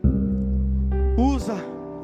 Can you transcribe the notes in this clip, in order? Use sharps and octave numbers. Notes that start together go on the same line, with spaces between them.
C2